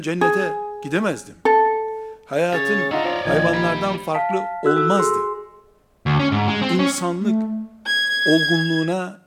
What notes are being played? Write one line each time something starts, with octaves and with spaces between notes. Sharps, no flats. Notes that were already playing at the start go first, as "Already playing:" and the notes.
G#4
A4
C#3 C#5 A6
D4 D#4 F4 E5 F#5 A#5
F3 C#5 D5
A#1 D#3 F3 D#4 G#6
G4 B5
F5 A5 B6
F#4 E6 F#6
A4 E6
G#4 C6
D2
C#4
G#2
G#3
C4
C#4
A3
G#6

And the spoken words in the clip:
cennete gidemezdim. Hayatım hayvanlardan farklı olmazdı. İnsanlık olgunluğuna,